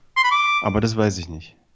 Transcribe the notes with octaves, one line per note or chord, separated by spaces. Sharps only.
C6
B5
D6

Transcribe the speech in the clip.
Aber das weiß ich nicht.